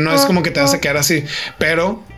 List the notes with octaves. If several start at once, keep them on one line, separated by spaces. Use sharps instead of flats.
C#4
C#4